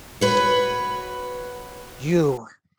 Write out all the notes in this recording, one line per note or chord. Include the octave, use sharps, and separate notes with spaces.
F#4 B4 C#5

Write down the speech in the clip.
"You